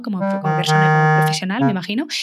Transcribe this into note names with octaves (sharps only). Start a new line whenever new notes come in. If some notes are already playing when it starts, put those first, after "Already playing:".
G3
D#3
D#3
C#3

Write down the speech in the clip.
como, como persona y como profesional, me imagino,